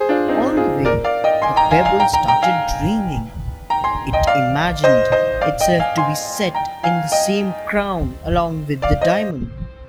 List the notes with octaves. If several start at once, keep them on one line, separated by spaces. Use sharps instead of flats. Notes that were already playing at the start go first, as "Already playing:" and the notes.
Already playing: G#4 C5
D4 F4
C4 D#4
F4 G#4
A#4 D5
D5 F5
D#5 G5
G#5 C6
G5 A#5
F5 G#5
F5 G#5
G5 A#5
G5 A#5
G5 A#5
F5 G#5
G5 A#5
G#5 C6
D#5 G5
D5 F5
C5 D#5
C5 D#5
D5 F5
D#5 G5
F5 G#5
G#5 C6
G5 A#5
F5 G#5
D#5 G5
D5 F5
C5 D#5